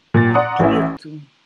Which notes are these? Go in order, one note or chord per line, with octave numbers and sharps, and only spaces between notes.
A#2 A6
D5 F#5 A#5 C6 D#6
A1 E3 C#4 E4